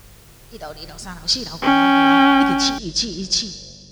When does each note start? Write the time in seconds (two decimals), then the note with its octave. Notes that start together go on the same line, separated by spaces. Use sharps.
1.62 C#4 G5